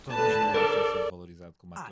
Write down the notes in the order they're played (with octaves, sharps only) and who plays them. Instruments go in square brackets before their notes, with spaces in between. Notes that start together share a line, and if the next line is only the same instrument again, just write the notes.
[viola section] D3 B4 A5
[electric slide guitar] A4 A#4 [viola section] D5